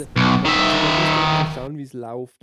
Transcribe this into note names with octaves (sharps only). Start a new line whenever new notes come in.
B1
D#3 E5